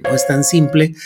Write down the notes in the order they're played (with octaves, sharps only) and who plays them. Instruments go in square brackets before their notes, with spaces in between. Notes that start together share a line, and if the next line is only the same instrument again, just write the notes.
[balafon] C5 [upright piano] C#5 F5